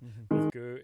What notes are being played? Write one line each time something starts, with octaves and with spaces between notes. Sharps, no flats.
D#3 G#3